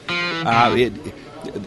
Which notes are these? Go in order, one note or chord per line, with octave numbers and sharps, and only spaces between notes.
F3
E3
C3
A2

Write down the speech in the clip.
Uh, it,